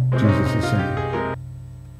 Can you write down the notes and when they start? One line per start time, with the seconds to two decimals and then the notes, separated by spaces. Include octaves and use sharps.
0.12 C3 F3 G#3 C4
0.24 C#4
0.29 D#4
0.46 D#4
0.63 F4
0.79 G4
0.97 G#4
1.13 C3 F3 G#3 A#4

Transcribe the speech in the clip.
Jesus is saying.